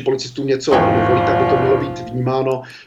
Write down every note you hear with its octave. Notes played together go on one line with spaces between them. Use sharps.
G#1 E2 F3 G#3 C#4 G5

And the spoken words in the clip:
policistům něco dovolí, tak by to mělo být vnímáno